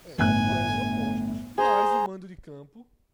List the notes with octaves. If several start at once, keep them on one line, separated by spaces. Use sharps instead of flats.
G1 A2 G#5 F#6
G#4 C5 A#5